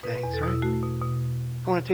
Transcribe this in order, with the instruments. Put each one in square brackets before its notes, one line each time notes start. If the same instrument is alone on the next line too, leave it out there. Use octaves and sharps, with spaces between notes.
[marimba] B2 B4
B4
E2
A4
B2 E4
A3 F#4
B2
B2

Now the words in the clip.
things, right? I want to